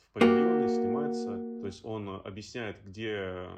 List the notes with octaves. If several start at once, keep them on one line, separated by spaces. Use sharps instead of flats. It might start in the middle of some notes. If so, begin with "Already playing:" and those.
A#3 F#4 G4